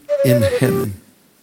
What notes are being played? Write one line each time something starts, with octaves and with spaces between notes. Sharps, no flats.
D5
C#5
D5
C#5
B4
G4